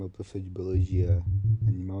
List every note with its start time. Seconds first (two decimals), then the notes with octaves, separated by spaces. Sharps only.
0.74 F2
0.92 G2
1.04 G2
1.09 F2
1.26 G2
1.44 A2
1.61 A2